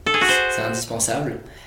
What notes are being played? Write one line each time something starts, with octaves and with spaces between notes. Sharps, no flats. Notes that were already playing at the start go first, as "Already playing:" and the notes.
A4
G#4
F#4
C5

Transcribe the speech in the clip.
C'est indispensable.